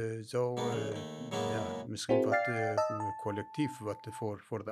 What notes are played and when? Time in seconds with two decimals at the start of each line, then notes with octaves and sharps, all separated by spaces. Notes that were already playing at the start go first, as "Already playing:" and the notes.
0.57 G#2 A#3 B3
0.72 A#1 C#3
0.92 D#2 A3
1.31 F#2 C#3 G#3 A#3 B3 E4
2.09 C4 E4 F#4 G#4 A#4 C5
2.31 D5 F5 G5 F6 A6 C7
2.78 D#5 A5 E6
3.00 A5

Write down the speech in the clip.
zou ja, misschien wat collectief wat voor, voor de